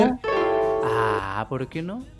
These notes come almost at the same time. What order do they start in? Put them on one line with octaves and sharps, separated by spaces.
A4 C#5 G4 F4 E4